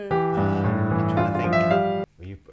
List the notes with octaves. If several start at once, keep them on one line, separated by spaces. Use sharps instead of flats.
E3 G4
G2
A2
E3
G2 F4
F4
F3
E5
G3 F5